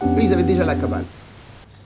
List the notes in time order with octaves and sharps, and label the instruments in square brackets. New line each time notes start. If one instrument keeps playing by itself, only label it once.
[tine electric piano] F2 B3 C#4 D4 G4 F#5